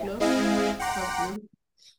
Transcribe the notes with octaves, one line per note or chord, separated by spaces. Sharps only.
G#3 C4 E4 D#5 F5 G#5
F#5 G5 A#5 C6 D6